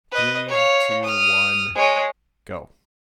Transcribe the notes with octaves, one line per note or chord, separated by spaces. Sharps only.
B4 D#5
C#5 F5
D#6 F6
G#3 C#5